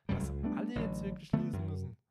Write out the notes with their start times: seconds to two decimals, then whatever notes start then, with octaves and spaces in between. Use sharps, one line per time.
0.09 E1 F#2 C#3 G3
0.23 C#2
0.43 G3 A3 B3 D4
0.75 A1 D3 F#3
1.33 D3 A3 B3
1.53 F#2